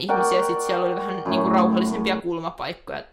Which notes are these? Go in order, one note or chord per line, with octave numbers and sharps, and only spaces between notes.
F#4 A#4 D5 G5
F#2 A2